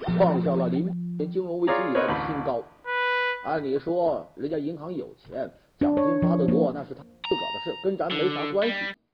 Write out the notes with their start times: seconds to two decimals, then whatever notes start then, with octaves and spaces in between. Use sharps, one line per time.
0.08 F3
1.67 F4 G#4 C#5 D5 A#5
1.95 B3 C4 D#4 A#4 B4 C#5
2.08 A1 D2 B5
2.87 B4
5.81 D4
5.97 C#5
6.22 F3
6.48 A#3
7.25 A#5
8.12 D3
8.63 G3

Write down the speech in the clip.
创下了零年金融危机以来的新高。按理说，人家银行有钱，奖金发的多，那是他自个的事，跟咱没啥关系。